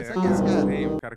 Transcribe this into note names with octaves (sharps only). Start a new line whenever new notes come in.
F#3
C2 B2 F3 G3 B3
D#3
D3
D#3